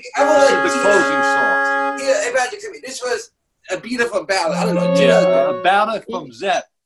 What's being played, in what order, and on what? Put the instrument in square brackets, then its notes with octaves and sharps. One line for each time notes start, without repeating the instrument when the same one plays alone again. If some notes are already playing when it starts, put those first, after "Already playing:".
[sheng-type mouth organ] C#4 G#4
[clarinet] F3
[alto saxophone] C#5
[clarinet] F#4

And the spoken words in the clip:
I will This is the Gina- closing song. Yeah, imagine me. This was a beautiful ballad. I don't know. Gina, Yeah, uh, about it from Zepp.